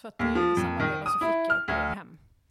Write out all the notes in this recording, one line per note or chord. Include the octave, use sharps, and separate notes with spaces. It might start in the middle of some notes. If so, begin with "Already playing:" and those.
D#2
F3
F2
D#3
D#6
E4
F6
D2